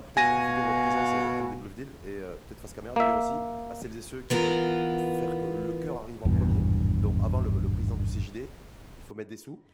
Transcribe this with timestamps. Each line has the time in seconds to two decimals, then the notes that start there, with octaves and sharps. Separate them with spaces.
0.17 B2 F#4 F5 G#5 A#6 D#7
2.96 A#3 E5
4.30 E3 B3 F4 A#4
6.25 G#1 E2 G2 B2